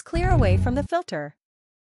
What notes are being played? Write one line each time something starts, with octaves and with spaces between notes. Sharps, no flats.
A2
A#2
B2
F#2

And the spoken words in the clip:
clear away from the filter.